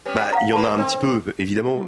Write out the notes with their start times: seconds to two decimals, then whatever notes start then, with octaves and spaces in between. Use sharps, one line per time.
0.05 G3 B3 C#4
0.33 F5 F#5 A#5
0.53 D#2 A#3 B4 A5 B5
0.75 D3 C4